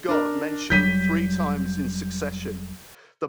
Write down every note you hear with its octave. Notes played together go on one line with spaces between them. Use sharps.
D4 A#4
F1 F#3 G3 G6 B6 D#7